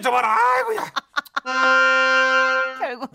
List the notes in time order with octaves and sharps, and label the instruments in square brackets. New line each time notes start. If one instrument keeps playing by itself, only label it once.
[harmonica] C4 F6